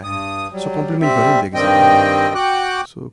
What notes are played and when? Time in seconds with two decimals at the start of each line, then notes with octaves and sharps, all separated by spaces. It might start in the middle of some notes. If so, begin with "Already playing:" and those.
0.04 G2 D#6
0.51 F#3 G3
1.01 G3 C4 E5
1.54 G2 D#3 G3 C4 D#5 G5
2.35 F#4 F#5 G5 D6 F#6